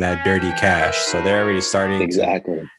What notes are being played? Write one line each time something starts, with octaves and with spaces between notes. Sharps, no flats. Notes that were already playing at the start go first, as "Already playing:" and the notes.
C#4
F2 E3 F3 G5
G#3 A#4 B4 E5
F#3 D4 D#4 F#4 B4 C5
A#3 F4 A#4 C5 C#5
B3 D4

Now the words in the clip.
that dirty cash. So they're already starting to, Exactly.